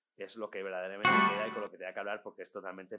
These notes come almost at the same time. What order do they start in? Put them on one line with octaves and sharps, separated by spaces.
F#4 C4 G3 A3